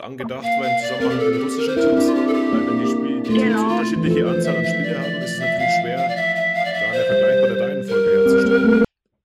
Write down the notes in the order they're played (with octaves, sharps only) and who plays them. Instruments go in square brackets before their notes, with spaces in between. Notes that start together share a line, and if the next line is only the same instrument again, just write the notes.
[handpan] A#3
[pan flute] F5
F5
D5
[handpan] C4 [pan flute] A#4
[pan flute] G4
A4
A4
G4
A#4
C5
[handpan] E4 [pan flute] A#4
[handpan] D4
[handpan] C4 [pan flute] G4
[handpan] D4
[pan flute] F4
G4
A4
G4
[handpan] A#3
[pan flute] G4
[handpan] A3 [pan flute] F4
[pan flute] E4
F4
[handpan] E3
[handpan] F3 [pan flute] A4
[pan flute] C5
E5
E5
D5
D5
D5
E5
[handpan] F3 [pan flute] F5
[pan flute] F5
D5
E5
E5
F5
D5
E5
C5
[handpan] G3
[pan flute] A#4
[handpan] G3
C4
A#3
A3